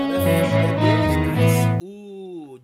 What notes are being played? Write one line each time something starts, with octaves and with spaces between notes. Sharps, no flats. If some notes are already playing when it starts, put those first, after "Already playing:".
Already playing: C#4
F#2 E3
A2 E3
A2 E3 D#4
E2 D#3
A2 E3 B3